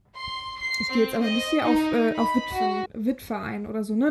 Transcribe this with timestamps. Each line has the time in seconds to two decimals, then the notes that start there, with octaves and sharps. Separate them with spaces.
0.17 C6
0.59 C7
0.89 C4
1.22 D#5
1.61 D#4
2.15 B5
2.52 F#4